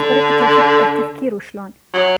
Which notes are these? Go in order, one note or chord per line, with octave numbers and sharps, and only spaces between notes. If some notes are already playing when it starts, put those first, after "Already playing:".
Already playing: D3
F#3